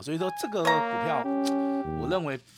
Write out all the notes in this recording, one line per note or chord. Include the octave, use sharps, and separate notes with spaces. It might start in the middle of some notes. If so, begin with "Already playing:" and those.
G#5
A#3 C#5 A#5
C#4 G4
D#2